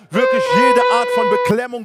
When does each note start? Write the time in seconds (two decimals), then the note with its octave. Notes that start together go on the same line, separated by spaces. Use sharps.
0.15 C5
0.48 B4
0.79 B4
1.11 B4